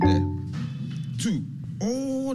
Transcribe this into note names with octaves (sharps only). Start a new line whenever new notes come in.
F#2 D4 F#4 A5